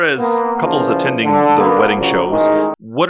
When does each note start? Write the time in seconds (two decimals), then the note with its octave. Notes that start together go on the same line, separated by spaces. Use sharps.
0.17 A#3 B3
0.63 A#2 C#3 E3 F3
1.23 D3
1.58 A#3 B3
1.95 A#2 C#3 F3 F#3
2.29 A1 D#3 G#3